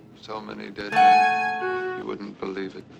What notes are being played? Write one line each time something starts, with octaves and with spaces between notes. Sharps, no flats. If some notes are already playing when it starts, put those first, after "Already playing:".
A3 F#5 G#5
F#4